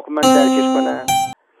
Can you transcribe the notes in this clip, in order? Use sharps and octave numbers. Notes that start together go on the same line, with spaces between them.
C4
G5